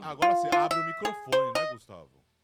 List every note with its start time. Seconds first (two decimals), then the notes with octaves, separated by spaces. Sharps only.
0.22 F4
0.52 F4
0.71 E5
1.05 G#4
1.32 C5
1.55 D#5